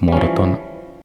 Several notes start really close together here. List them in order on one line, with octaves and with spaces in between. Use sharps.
G3 C#4 F3 E3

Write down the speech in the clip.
muodot on,